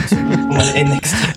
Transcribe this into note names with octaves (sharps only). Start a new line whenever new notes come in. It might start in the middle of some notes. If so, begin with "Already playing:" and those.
D#2 C#4
C#3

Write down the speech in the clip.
om man är extra.